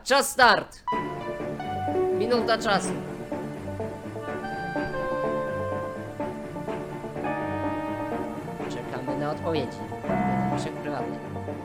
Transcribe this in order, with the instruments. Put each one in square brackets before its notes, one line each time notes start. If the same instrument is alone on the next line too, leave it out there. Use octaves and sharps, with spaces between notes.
[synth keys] B5
F4
D5
F#5
F#4
A#3
F#3
[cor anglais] D4
G5
C5
C5
[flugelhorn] D#4 [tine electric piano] D5 F#5 G#5
[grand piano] C2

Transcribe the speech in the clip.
Czas start! Minuta czasu. Czekamy na odpowiedzi. Wiadomościach prywatnych.